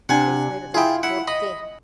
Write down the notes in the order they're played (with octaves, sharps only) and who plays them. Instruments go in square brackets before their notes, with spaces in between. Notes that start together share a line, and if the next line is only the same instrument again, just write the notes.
[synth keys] C3 D4 [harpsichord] F#5 G#5
[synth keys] E4 F4 [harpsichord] G#4 G5
[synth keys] E4 [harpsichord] F#5
[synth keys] D#5 [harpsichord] B5